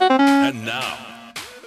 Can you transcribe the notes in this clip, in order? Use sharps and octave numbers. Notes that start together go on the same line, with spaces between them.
F#4
C4
C#4